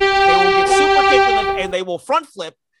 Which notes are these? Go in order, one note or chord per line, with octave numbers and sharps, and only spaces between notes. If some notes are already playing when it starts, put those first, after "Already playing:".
Already playing: G4
G4